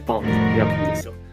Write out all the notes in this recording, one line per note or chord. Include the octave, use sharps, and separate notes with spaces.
A2 D#3 F3 G3 F#4 A#4
D#4